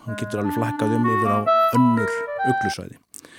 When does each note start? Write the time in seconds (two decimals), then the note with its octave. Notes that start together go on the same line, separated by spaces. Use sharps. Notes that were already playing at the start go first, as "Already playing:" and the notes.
0.06 G#3
0.44 D4
0.77 D4
1.04 F#4
1.25 A#3
1.47 E5
1.75 B5
1.97 A#4
2.27 D5
2.39 G5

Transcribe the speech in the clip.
Hún getur alveg flakkað um yfir á önnur uglusvæði